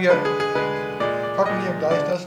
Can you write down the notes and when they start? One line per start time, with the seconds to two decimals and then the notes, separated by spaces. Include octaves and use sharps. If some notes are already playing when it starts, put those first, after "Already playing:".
0.09 D3 G#3 B4
0.25 G#4
0.40 G#4
0.55 D3 G#3 B4
1.00 A#2 G#3 D5
1.23 D5
1.46 A#2 G#3 D#5
1.91 D3 G#3 D5